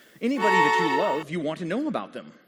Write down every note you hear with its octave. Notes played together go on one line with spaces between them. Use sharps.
F#4 A4 A#5